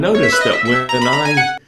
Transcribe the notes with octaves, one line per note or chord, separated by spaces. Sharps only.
C#5
E5
B4
D#5
E5
E5
A#5
B5
A#5
G#5
F#5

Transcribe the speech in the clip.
noticed that when I